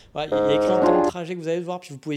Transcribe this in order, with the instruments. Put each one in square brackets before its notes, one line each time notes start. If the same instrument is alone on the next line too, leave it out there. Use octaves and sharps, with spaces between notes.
[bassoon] G#2
[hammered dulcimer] F#3
D4 F4 G#4
G4 G#4